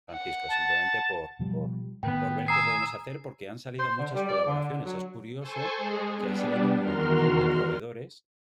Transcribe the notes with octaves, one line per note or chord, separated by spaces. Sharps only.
F#5
A5
B2 F3 G3
A2 D#3 B3 G5
G#5 A#5 D#6 E6 C7
C5
D3
G3
D5
D3
F#3
A4 C5 G#5 C#6
G#3 G#4
G3 B3 D4
E2 D#3 F#4 A#4 C6 F6